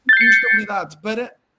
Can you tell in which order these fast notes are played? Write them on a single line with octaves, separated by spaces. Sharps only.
A6 G6 C7 C#7